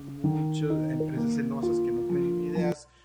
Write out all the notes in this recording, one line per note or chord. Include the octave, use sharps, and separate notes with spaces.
D#3
D#4
A#3
F4
F3
F3